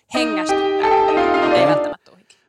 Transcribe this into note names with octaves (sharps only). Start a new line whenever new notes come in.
D#4 D#5
G4 G5
A4 A5
G4 G5
D#4 D#5
F4 F5
F4 F5
D#4 D#5
D4 D5